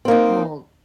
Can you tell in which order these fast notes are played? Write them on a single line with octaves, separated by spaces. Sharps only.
C4 A#3 D#4